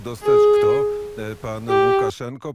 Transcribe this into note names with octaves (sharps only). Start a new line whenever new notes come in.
G#4
G4